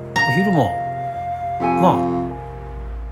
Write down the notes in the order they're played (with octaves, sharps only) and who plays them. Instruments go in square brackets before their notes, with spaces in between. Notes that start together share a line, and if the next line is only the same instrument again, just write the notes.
[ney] F5 [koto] A#5
[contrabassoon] F2 [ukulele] G4 A4 G#5